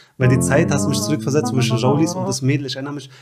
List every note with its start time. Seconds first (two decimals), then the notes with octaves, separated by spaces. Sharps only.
0.21 F2 G#3
0.35 A3
0.47 G#3
0.61 G2 A3
0.74 G#3
0.87 A3
1.01 A2 G#3
1.43 B3
1.57 A#3
1.70 A3
1.84 G#3
1.94 E3
2.05 F3
2.14 F#3
2.25 G3